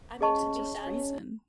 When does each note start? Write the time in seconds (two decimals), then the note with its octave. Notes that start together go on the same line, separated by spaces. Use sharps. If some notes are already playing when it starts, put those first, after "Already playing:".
0.21 C#4 G#4 D#5 A5 C#6
0.76 C#4